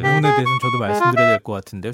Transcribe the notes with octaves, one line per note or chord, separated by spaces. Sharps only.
G4
G#4
C#6
C#6
G#3
F4
E5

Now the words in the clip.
이 부분에 대해서는 저도 말씀드려야 될 것 같은데요.